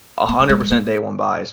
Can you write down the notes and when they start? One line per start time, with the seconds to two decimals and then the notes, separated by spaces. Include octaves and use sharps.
0.29 A#3
0.39 G#3
0.49 G#3
0.60 G3
0.71 A#3